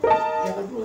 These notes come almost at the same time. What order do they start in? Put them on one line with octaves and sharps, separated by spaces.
A#4 D#5 A5